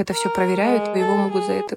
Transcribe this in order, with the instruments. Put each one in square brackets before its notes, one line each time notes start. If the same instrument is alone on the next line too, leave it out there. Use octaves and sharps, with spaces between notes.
[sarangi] A#4
G#3
A4
G#4